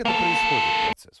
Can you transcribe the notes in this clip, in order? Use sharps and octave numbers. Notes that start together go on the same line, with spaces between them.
A#3 A4